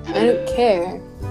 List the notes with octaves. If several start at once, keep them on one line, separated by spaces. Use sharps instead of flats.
E4
C5
E4
C5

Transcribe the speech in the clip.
I don't care